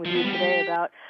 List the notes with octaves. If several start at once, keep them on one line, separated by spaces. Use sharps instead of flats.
F3
B3
G3
G4